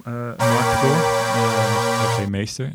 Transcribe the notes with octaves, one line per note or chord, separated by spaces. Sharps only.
A#2 A#4 C#5 G5 B5 D6